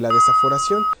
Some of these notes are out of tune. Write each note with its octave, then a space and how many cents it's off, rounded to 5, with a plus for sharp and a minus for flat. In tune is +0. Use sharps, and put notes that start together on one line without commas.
D#6 +35